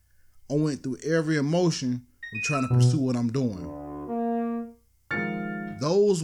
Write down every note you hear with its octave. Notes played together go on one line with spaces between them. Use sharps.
A#6
D#7
E6
B2
D2
A#3
D#3 F3 G#3 F6 A6 C#7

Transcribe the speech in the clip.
I went through every emotion with trying to pursue what I'm doing. Those